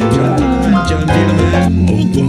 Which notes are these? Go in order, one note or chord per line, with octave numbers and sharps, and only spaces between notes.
A#3 B3 F4 G4 A4
A#3
F5 C6 D#6 F6
D#4 B4 C5 F#5 G#5
C4 F4
C#5 F5 G5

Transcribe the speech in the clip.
John Dillermand, John Dillermand.